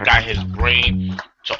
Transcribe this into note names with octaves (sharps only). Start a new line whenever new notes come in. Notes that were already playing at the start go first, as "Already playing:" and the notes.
A2
F#2
E2
F#2